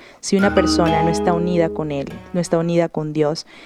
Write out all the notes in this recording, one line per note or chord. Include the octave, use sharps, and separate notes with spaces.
D#2 A#2 D#3 G#3 F6
D#4
G#3 G#4 B4 E5 G#5
F#3